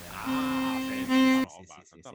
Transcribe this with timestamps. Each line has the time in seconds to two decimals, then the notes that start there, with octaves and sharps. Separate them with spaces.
0.25 C4
1.07 C4